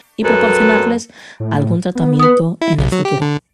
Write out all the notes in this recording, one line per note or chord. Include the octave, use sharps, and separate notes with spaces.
F#2 A4 B4
A2
B3
B4 D#6
E4
B1
F#3
G4
D3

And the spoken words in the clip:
y proporcionarles algún tratamiento en el futuro.